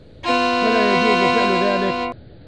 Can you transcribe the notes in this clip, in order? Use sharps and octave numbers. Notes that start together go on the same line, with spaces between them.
B3 F4